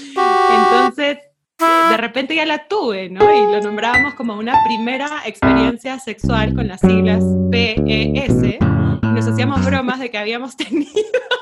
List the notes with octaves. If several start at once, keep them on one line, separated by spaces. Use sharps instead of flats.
F#4 G4
E4
G#4
B6
A5
C2
C2
F#2 F#3 G3
D2
A1 B2
F2 A2 C#3
A2
F#2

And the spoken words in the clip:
Entonces, de repente ya la tuve, ¿no? Y lo nombrábamos como una primera experiencia sexual con las siglas PES. Y nos hacíamos bromas de que habíamos tenido,